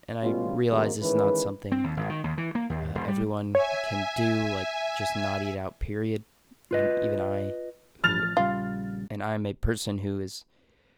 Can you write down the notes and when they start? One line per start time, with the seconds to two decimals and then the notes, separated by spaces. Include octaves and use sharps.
0.22 B2 G3 A3 C#4 F4
0.70 G#1 C3 D#3 F#3 G#3 A#3
1.01 D#3 E3 G#3 C#4 B4
1.72 C4
1.84 D#2
1.97 G#1
2.09 D#3
2.24 D#2
2.38 E3
2.55 A#3
2.70 D#2
2.95 E1
3.08 G3
3.55 C#5 E5 G#5
6.71 F4 B4 D#5
8.04 A1 F3 F6 A6 F7
8.37 A#1 C#3 G3 F4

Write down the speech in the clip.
And I realize this is not something uh, everyone can do, like just not eat out, period and even I, who, and I'm a person who is